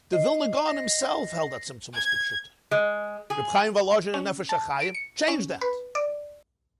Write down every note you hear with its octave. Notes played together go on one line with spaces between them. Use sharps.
D#5 C7
A#6
G#6
G#3
G#4
C#4
A5
D7
C#7
C#4
B4
D5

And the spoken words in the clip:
The Vilna Gaon himself held that Tzimtzum was Kipshuta. Reb Chaim Volozhin and Nefesh HaChaim changed that.